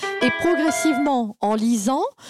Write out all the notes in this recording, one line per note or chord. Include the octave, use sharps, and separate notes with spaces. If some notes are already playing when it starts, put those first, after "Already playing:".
G4
E4
F5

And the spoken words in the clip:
Et progressivement, en lisant,